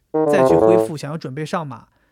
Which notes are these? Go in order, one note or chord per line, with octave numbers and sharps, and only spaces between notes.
D#3
D3
C3
E2
A2